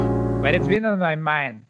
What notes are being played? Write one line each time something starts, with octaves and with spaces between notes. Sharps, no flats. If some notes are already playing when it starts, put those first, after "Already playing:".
Already playing: A#1 A#2 G#3 C#4 F#4
C#3 F#3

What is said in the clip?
but it's been on my mind.